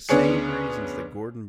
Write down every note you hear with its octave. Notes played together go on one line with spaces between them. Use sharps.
D2 B3 C#4 D4 G#4 C#7